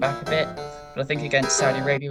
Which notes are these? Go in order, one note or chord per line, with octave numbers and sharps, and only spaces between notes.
A#2 A#3 E4
A#1 G#2 E5 G5
D3
A#2
G4 G#4 A#4 B4 E5 G#5
C#3 E3 G3 D#4 G4 G#4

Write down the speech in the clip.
back a bit. But I think against Saudi Arabia,